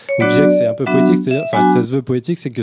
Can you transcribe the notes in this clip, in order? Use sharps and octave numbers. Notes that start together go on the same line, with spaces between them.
C#5
F#3 B3 D4 F#4 D5
F#3 B3 D4 F#4 E5
E5
F#3 B3 D4 F#4 G#5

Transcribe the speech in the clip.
où que c'est un peu poétique c'est-à-dire enfin que ça se veut poétique c'est que